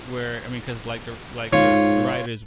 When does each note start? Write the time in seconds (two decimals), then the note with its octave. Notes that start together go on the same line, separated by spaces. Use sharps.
1.53 G#2 F4 C#5 C#6